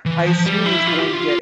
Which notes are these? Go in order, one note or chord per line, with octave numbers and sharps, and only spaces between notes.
E3
F3
G3
E4
F4
G4
F4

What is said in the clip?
I assume he's going to get